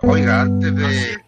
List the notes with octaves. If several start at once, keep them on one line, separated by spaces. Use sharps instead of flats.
G2 B3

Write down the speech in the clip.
oiga, antes Así de. es